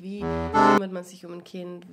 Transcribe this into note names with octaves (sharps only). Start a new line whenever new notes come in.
E2
C3 G#3 D4 A4